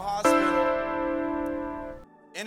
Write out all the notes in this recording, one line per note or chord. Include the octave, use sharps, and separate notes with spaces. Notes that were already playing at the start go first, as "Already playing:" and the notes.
D4 E4 C5 E6